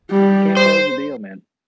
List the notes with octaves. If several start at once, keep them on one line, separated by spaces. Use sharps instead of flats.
G3
C5